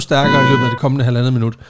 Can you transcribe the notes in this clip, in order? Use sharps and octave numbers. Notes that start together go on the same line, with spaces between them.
A2 F#3 B3 B4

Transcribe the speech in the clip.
stærkere i løbet af det kommende halvandet minut.